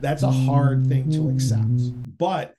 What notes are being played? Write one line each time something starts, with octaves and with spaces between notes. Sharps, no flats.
C3
D#3
C3
A2
B2